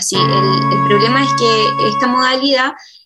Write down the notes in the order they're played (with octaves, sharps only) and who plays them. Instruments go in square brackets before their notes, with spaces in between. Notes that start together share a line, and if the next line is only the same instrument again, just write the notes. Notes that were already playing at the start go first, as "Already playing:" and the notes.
[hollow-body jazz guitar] C#3 A3 [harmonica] C#5 [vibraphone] B5 C#6